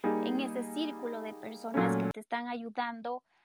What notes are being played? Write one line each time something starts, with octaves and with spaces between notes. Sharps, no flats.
G3 A#3 D#4 G#4
A#2 F#3 A3 C#4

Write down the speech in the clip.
en ese círculo de personas que te están ayudando